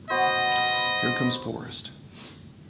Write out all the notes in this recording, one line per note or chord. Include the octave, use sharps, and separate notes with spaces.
B3 F#4 C5 D#5